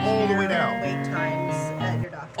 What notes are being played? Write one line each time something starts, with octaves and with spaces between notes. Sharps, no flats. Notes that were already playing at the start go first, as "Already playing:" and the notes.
Already playing: G2 C3 G4
G3
A#3
C#3
D#4
D#3
A#2 G#4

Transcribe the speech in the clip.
to All the way down. Wait times at your doctor.